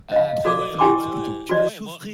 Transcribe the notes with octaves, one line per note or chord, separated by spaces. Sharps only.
D#5 F5
F#4 A4 D5 D6
E4 G4 G5 G#5 C6 D6
F#4 D5 D#5